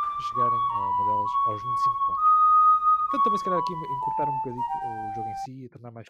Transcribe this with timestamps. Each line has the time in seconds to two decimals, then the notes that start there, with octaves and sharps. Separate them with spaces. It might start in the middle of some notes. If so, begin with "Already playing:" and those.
Already playing: D6
0.34 C#6
0.70 A#5
0.79 B5
1.25 C#6
2.17 D#6
3.09 C#6
3.55 B5
4.01 A5
4.58 A#5
4.69 G5
4.81 G5